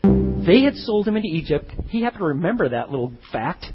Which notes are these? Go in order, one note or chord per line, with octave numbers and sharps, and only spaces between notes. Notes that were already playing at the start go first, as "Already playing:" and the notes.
C2 G2